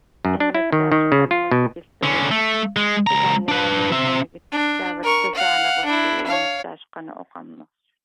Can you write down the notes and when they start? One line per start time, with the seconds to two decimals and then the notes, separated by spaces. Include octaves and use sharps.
0.25 F#2
0.40 D4
0.55 E4
0.72 D#3
0.92 D#3
1.12 C#3
1.31 F4
1.51 B2
2.03 D3 C#4
2.31 A3
2.76 G#3
3.07 C#2 A#5
3.49 D4 B4
3.92 C4 E5
4.52 D4
5.03 A#4 C#6
5.35 F5 F#5
5.85 D4 E4
6.26 C#5 F5